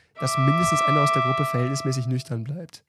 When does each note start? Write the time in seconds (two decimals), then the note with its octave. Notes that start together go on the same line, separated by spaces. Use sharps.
0.21 E5 D6